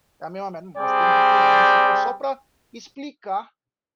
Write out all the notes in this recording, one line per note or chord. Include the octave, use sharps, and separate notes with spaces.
G3 C4 G#4 D5 G5